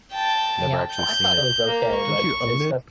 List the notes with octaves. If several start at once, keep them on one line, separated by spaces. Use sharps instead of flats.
G5 A5
G6
A#3
C#6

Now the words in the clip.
Never yeah, actually I seen thought it. it was okay. Don't but you own it?